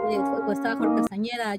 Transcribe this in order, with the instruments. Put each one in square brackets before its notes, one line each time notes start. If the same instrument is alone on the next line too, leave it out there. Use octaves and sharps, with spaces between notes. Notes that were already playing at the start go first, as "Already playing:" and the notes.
Already playing: [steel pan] G4 A#4 F5 C6
[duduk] C#4
C#4
[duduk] A#3 [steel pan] D#4 A#4 D#5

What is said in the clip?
de, estaba Jorge Castañeda,